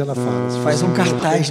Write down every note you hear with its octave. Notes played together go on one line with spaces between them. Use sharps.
B2